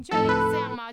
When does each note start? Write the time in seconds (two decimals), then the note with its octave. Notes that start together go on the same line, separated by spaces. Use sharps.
0.11 A2 F3 A3 C4 D#4 A4
0.29 B4